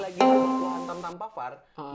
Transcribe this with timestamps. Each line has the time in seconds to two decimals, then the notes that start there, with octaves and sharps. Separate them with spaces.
0.20 C4